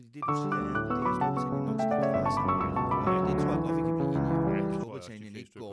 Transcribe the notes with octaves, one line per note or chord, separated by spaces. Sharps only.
D6
D3 C#6 E6
G3
D6 F#6
D2
A2 D6 F#6
B3 C#6 E6
C#6
F#3 B5 D6
C#3 F#5 A5
B3 C#6 E6
C#3
A3
E5 G5
A3
D5 F#5
C#3 C#5 E5
G1 C#5 E5
A5 C#6
G1
B5 D6
F#2 C#6 E6
C#2 C#6 E6
B2 A5 C#6
C#2 B5 D6
F#3 C#6 E6
D2
D3
E3
E3
E3
C#3
C#2
E3
G3